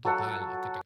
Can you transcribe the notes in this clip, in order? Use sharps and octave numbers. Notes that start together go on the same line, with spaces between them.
F#3 A4 F#5